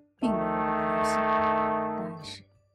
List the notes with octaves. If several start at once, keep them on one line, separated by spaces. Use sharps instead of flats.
D#3 A3